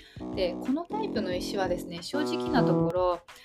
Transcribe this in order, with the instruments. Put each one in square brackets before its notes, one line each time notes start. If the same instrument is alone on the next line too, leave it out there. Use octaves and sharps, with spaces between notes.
[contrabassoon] B1
F1
B2
[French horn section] D#3 E3